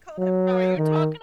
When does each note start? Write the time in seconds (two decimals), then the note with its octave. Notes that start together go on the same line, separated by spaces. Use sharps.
0.18 F#3
0.77 D#3